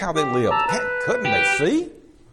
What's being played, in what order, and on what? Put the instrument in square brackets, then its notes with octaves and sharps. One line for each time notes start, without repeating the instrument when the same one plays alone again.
[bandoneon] G4
A5 A#5 E6
B4
[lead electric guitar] G4